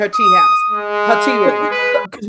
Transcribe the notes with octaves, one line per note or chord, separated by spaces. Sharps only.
D#6
G#3
B4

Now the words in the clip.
her tea house, her tea room. Because